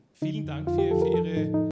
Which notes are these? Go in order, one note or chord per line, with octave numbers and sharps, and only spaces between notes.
D3 D#4
F2
F2 F4
G4
F3 A4
A#4
F3 A4
A2 D#4
D#4